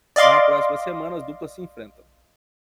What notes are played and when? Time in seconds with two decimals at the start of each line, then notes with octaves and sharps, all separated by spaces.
0.16 D5 D#5 F5 C6 D6